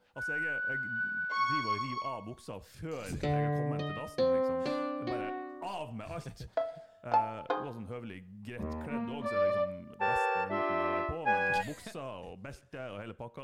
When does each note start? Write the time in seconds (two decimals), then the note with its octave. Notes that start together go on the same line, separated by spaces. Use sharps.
0.17 F#6
1.33 C#6
3.23 D3
3.79 D#5
4.18 C4
4.66 D4
5.07 F#4
6.57 E5
7.12 F5 A5
7.50 D#3 G#4 C5
8.59 D#2
8.91 A#3
9.23 D5
10.00 G4 A#4 B4 C#5 A5
10.50 D4 F4 G4 E5
11.26 G3 B4 G#5